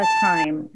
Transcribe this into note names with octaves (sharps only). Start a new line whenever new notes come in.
A5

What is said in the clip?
of time